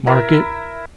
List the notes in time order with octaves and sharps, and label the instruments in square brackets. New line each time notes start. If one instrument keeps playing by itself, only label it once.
[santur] E4 A#4 E5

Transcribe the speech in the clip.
market,